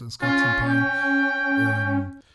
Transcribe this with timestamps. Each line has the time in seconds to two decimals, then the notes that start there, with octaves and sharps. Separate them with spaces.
0.22 C#4 F4
0.68 G5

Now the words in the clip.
Es gab so ein paar, ähm,